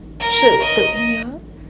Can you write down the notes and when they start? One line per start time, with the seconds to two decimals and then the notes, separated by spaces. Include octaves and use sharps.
0.20 A#4
0.63 D#5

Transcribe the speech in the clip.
sự tưởng nhớ